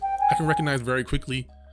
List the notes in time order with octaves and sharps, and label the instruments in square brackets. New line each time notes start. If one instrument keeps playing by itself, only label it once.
[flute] G5
G#5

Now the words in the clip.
I can recognize very quickly,